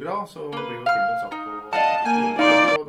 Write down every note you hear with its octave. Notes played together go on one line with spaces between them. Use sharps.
A#3 B4
F5 F6
D#4 A#5
D4 D#5 F5 F#5 A5
A#3 G5 G#5
D#4 D5 F5 C6